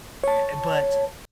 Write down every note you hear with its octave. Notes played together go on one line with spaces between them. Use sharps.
C#5 A5